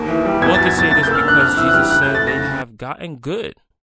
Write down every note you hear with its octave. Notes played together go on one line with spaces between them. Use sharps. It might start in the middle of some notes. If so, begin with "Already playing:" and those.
Already playing: D#2 A#3
E3
G3
E2 G#6
A6
F#3
G#6
E2 A6
C#3 A6
G6
A#3 E6
F6
D4 F#6
F2 F6
E3 E6
F#6
G3 F6
C#3 F#6
G6
A3
A6
C#3 A#6
C#3